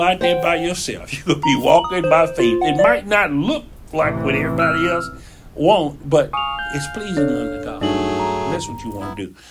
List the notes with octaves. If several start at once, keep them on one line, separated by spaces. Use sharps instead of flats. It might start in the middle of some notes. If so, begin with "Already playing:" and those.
C5 F#5 G5
A#5
F#7
D#6
C5
F4
F#5
D5
A1 C3 E3
E6 F6
F5 G#5 C#6 D#6 F7
G6
D4 A4 C#5
G2 F#3 A3 D4 D#4 G#4 F#7
A#5
B3 E4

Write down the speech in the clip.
out there by yourself. You're gonna be walking by faith. It might not look like what everybody else want, but it's pleasing unto God. And that's what you want to do.